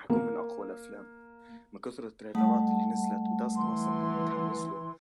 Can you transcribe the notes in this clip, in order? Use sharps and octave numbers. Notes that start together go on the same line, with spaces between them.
A#3
G3 A3 F#5 A5
E3 C6